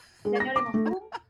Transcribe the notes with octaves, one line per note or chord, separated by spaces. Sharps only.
G#3
A#6
D6
A3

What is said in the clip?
este año haremos Zoom